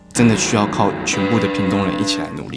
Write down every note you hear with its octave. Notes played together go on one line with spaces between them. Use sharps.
G2 D#3 F#3
D4 B4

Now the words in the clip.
真的需要靠全部的屏东人一起来努力。